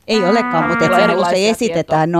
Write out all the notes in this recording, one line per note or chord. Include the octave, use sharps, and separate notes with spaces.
B3
A#3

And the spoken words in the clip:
Ei olekaan, on, mutta sehän usein esitetään tietoa.